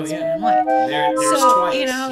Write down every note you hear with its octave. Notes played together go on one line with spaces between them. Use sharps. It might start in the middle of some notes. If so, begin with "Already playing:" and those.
Already playing: D#4
D#5
E5
D#4
D#5 F#5
C5 E5 G5
F#5 A5
D#4
C6 E6
C5 B5 D#6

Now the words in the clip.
husband yeah. and wife. There, there's so twice. you know,